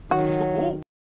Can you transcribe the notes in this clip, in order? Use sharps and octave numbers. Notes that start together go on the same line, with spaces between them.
D#3 F#3 F#4